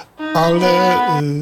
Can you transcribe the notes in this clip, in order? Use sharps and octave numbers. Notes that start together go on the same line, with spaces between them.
D#4
B3 B5